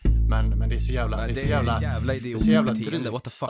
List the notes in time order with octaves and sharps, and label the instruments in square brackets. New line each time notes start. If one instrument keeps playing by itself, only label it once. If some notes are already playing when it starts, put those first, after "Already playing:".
[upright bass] A1
D#2 A2
A3